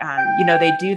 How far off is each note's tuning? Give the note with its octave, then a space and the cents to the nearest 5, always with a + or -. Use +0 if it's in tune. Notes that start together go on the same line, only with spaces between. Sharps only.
G5 +10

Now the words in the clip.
um, you know they do